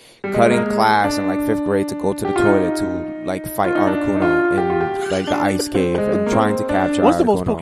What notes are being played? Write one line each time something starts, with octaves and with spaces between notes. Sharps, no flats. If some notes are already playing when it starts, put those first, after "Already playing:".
G3
G#3
A#3
G#3
D4
G4
F4
D#4
F4
D#4
D4
D#4
F4
G4
F4
G4
D4
C4
G#3
A#3
C4
D4